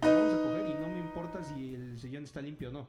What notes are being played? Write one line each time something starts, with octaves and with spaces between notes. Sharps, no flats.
D#4 B4 D#5